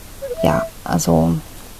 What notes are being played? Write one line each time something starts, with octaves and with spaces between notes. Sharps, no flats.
C#5
B4
E5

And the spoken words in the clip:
ja, also